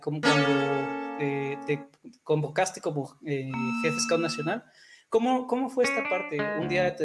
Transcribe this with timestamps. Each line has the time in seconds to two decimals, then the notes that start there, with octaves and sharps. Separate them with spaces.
0.23 A#3 C#4 A4
3.54 A#3 E6
5.84 C#4
6.05 D4
6.39 G#3
6.62 D2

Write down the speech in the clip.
cuando eh, te convocaste como eh, jefe scout nacional. ¿Cómo, ¿Cómo fue esta parte? Un día te